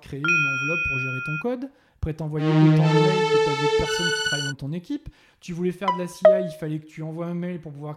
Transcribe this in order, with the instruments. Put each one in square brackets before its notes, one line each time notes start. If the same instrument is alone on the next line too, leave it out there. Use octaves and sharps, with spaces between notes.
[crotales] F6 D#7
[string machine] D#3
A4
F#6
[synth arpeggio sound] B5
D#5